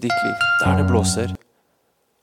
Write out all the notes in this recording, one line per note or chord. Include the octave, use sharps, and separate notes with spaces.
F5
F6
F#2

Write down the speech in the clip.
ditt liv, der det blåser.